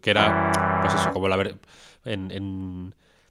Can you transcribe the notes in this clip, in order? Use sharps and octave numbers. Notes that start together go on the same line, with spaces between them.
F#2 E3 G3 E4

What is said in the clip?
que era pues eso, como la ver en, en-